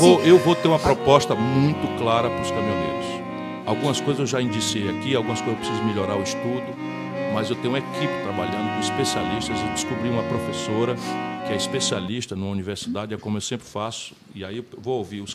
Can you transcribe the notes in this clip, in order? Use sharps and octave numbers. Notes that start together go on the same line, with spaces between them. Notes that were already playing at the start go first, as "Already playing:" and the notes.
Already playing: G#2 D#3 A#3 C5 D#5
C3 F3 A#3
F#4 A#4
F#2 C#3 G#3 C4 F4 G#4
D#4 F#4
F#2 C#3 F#3 C#4 F4
A#2 F#3 C4
D#4
C3 F3 A#3 D#4 F#4
G#2 F#3 A#3 D#4
D#4
A#2 G#3 C4 D#4 F#4
F4 G#4
A#2 F3 C4 C#4
C3 F#3 C4 D#4
C#4
C3 F#3 C4 D#4
C#4 F4
G#2 F#3 A#3 D#4 F#4
D#2 C#3 G#3 C4
D#4 F#4
F#2 D#3 A#3 C#4 F4
A#2 F#3 C4
D#4 F#4
A#2 F#3 C4 C#4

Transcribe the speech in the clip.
Vou, eu vou ter uma proposta muito clara para os caminhoneiros. Algumas coisas eu já indiciei aqui, algumas coisas eu preciso melhorar o estudo, mas eu tenho uma equipe trabalhando com especialistas. Eu descobri uma professora que é especialista numa universidade, é como eu sempre faço, e aí vou ouvir os